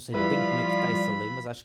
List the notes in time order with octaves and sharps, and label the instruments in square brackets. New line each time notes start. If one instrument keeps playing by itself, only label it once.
[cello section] F3 F4 [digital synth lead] G3 [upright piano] E4 B4 [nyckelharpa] B5